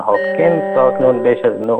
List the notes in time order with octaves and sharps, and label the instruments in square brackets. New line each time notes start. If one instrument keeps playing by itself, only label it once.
[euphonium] G3 [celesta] C#5 A#6
[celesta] F#4 C5 D5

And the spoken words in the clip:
هاپکینز تا اکنون بیش از 9